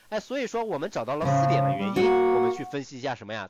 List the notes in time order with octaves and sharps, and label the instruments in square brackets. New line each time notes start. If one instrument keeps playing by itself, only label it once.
[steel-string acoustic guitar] A2 C#3 [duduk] F3
[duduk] G3
[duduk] A#3 [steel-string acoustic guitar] F#4